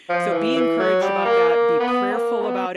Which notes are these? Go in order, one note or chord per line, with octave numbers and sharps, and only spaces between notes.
F3
E3
E3
F#3
G3
A#3
A#3
B3
A#3
B3